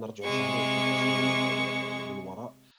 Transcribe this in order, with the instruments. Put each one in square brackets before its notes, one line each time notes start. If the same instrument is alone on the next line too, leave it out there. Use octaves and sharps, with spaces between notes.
[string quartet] C3 G#3 C#6